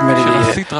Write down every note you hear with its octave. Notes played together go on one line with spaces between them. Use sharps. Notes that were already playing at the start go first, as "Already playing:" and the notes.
Already playing: G#3 E4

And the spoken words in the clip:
maledire